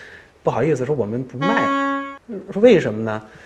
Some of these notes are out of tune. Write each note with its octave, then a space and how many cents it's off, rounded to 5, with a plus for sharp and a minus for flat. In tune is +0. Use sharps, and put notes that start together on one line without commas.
C#4 -5